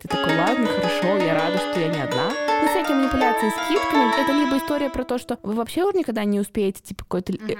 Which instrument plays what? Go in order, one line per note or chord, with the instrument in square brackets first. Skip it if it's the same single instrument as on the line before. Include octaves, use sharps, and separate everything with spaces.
[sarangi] C#4 [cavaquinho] G#4
[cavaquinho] D#4
D#4
[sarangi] D4 [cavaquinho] B4
[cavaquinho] G#4
D#4
D#4
B4
G#4
D#4
D#4
B4
[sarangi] D4 [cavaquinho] C#5
[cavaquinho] A4
A#5
[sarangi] D#4 [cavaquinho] F5
[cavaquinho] C#5
A4
[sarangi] E4 [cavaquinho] A#5
[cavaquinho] F5
C#5
A4
A#5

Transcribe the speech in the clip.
Ты такой, ладно, хорошо, я рада, что я не одна. Ну, всякие манипуляции с скидками. Это либо история про то, что вы вообще уже никогда не успеете, типа, какой-то mm-hmm.